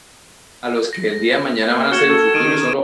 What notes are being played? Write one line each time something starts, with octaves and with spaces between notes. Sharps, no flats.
A#6
A#3
F#4 G#6 E7 G7
A4
D#3 D7 D#7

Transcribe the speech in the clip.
a los que el día de mañana van a ser el futuro y son los